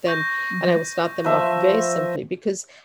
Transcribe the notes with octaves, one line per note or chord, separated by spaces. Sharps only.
C#6 G6 A#6
F3 B4 E5 A5 C6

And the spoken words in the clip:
them. Mm-hmm. And I mm-hmm. will start them off very simply because